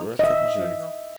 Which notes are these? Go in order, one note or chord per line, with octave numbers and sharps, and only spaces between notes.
D#5 E5